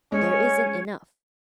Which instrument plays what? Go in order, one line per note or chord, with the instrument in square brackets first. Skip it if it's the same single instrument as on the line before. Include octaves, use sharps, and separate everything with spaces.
[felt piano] G#3 [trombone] C#4 [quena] C#5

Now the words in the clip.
there isn't enough.